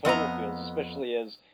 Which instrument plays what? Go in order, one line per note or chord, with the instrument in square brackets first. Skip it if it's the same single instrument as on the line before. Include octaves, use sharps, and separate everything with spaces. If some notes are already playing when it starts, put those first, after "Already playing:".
[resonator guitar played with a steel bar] F2 B3 D#5 A#5